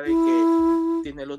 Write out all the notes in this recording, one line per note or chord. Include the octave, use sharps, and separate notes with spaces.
E4